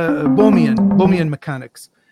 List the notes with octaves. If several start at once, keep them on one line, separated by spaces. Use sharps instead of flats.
D4
C4
C4
A#3
A3
G3
G3
F3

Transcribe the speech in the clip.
Bohmian Bohmian mechanics